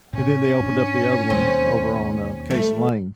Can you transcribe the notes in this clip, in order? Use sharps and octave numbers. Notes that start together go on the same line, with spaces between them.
A2 C#4
G#2 D4
E1 D#2 G3 C4
E3 G3 A3